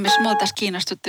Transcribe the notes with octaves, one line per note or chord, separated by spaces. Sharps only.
A3 G#5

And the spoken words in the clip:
missä me oltaisiin kiinnostuttu